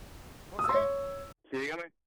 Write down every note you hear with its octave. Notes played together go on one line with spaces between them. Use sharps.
D#6
E6
C6
C#5